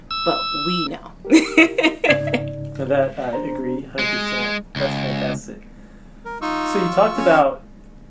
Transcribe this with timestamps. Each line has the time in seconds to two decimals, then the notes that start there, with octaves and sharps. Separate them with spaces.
0.11 E6
1.25 G4 A#4
2.09 G#2 C#3 D#4 D5
3.33 D4 C5 A#5
3.99 G#3
4.76 C#2
6.25 A#4
6.42 D#4 F4 C#6 E6
7.16 C#4